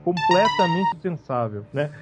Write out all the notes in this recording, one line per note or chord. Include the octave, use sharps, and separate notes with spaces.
A5
A#5
B5
A#5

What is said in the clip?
Completamente dispensável, né?